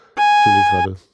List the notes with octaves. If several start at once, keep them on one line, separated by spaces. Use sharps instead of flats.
G#5